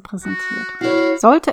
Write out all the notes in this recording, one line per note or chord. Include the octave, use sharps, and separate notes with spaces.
F#4
E4 F#4 C#5 F5